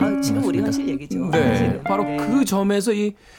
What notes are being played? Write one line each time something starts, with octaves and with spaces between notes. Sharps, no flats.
C#4 D5
F2 B2 A#3 A4 B4 G5
D4 F5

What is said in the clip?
아, 지금 우리 현실 얘기죠. 네. 사실은. 바로 네. 그 점에서 이